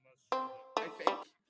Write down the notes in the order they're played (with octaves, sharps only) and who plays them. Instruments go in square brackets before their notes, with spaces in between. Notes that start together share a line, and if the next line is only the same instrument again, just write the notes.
[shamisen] C4
A3
G3